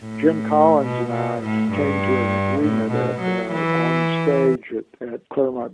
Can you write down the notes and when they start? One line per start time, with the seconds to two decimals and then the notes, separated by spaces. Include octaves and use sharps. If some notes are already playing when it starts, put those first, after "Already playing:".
Already playing: A2
0.81 B2
1.12 B2
1.42 A2
1.72 G2
2.62 A2
2.92 B2
3.22 F#3
3.53 E3